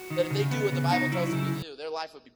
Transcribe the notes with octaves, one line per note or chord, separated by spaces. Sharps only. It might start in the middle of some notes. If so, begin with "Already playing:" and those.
Already playing: F#4
D#3
C#3
B3
C#3
C#3 D#4
F#3 E4
C#3 E4